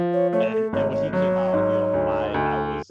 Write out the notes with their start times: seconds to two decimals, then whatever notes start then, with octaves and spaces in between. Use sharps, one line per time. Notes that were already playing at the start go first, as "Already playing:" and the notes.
Already playing: F3
0.13 C#5
0.33 A3 C#5
0.53 A4
0.73 G#1 C#5
0.93 C#5
1.13 F#3 C#5
1.53 G#2
1.94 D2
2.34 D2